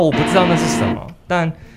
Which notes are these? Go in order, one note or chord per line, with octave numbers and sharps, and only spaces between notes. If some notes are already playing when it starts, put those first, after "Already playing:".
A#3 D#4 F4 F#4 A4 A5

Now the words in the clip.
我不知道那是什么，但